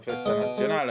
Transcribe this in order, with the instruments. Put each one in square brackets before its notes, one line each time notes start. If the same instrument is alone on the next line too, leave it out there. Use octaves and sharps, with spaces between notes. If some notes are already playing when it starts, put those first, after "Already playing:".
[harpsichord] B2 F5
G#3 D#5
B2
G#3